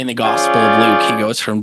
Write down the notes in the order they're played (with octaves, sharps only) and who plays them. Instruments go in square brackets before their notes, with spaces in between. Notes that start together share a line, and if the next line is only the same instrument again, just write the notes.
[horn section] F3 C#4 F4 G#4 C#5 D5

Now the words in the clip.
in the Gospel yeah. of Luke, he goes from